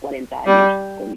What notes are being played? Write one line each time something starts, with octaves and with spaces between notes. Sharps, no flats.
G3